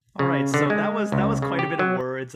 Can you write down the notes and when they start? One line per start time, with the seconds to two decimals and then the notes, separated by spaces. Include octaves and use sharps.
0.19 C#3
0.54 D3
0.70 G#3
1.12 C#2
1.42 C#3
1.59 G4
1.79 F#3